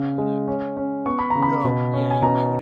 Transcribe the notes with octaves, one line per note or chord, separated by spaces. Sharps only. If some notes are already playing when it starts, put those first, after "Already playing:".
Already playing: C#3
G#3
C#4
C#4
B3 C#6
B5
C#3 A#5
B5
B2
C#4
G#5
B2 A#5